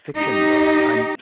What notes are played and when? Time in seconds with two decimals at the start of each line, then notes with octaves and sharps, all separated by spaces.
0.17 D#4 G4